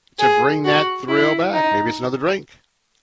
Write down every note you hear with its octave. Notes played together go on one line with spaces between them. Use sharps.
G#4
F#4
E4
D#4